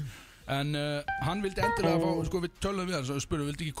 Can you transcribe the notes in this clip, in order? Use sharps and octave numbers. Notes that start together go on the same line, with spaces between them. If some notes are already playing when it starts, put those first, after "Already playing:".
G5
A#4
E3